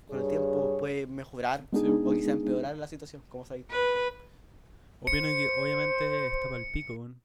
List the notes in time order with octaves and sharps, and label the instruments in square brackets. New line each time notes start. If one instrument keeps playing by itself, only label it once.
[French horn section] G2 G#4 C#5
[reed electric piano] G#3 B3 D4 D#4 G#4
[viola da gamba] B4
[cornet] C5 [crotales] C#7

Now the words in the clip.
con el tiempo puede mejorar Sí. o quizá empeorar la situación, como se ha visto. Opino que obviamente está para el pico, weón,